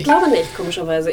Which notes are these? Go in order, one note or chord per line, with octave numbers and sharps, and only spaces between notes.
A5 G6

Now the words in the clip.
Ich glaube nicht, komischerweise.